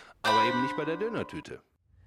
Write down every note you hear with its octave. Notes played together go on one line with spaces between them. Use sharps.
D4 C5 F#5 B5